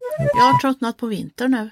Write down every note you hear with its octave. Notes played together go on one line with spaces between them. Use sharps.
B4
D#5
E5
D5
B5